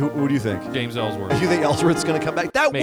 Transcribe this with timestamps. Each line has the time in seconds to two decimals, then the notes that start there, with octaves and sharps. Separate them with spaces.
0.01 A#2 A#4 D5
0.18 G#4 C5
0.34 G3
0.49 C4 D#4
0.65 A#2 D4 F4
0.98 A#3 D#4 G4
1.30 G2 F4 G#4
1.46 D#4 G4
1.62 D#3 D#4 G4
1.79 F4 G#4
1.94 G2 F4 G#4
2.06 F4
2.11 D#4 G4
2.27 A#3 D4 F4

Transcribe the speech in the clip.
Who, who do you think? James Ellsworth. If you think Ellsworth's going to come back, that Maybe.